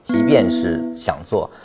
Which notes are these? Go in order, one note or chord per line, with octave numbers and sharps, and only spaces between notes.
B3 E4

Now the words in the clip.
即便是想做，